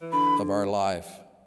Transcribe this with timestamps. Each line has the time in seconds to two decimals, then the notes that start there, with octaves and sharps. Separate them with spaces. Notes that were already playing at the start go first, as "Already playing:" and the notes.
Already playing: E3
0.12 D3 B5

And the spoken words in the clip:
of our life